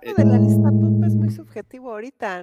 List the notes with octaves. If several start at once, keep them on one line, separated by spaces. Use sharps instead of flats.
A2 G#3